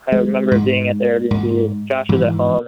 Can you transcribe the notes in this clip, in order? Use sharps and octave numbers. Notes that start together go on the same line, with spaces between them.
G#3
G#2
G#2
G#2 E3